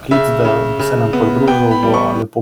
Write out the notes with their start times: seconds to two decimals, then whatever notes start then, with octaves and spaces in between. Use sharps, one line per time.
0.11 C#3 E5
0.45 C#3
0.79 C#3
1.13 B3
1.47 B3 G5
1.71 B5
1.83 G3
1.94 C#6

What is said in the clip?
klic, da bi se nam pridružil, bo lepo